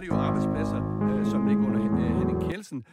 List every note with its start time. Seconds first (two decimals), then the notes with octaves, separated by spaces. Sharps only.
0.10 G#1
0.33 G#1
0.56 G#1
0.79 G#1
1.01 G#3
1.25 A2
1.46 G#3
1.69 A2
1.92 E2
2.15 F#3